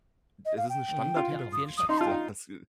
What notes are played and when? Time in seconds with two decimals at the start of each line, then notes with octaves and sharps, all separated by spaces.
0.45 D#5
0.57 F5
0.69 G5
1.16 F4
1.52 D#6
1.77 D#6
1.89 D#4 C6
1.97 A5
2.01 F4
2.07 G5
2.11 D#4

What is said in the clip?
das ist 'ne Mhm, ja. Standard-Hintergrundgeschichte, das